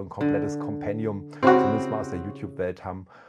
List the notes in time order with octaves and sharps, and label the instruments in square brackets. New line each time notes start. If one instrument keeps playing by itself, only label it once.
[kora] D3
[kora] C#3 E4 G4 [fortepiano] C4 F#4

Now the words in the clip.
ein komplettes Kompendium, zumindest mal aus der YouTube-Welt haben,